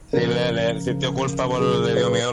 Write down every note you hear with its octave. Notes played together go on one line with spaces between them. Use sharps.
C#3 F3 A#4
C#3 F3
C#3 F#3 G#4
B4